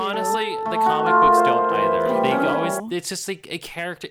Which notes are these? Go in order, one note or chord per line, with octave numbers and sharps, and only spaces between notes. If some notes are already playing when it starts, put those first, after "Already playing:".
A4
A3
F#4
F4
A#4
C5
E3
G3
C#4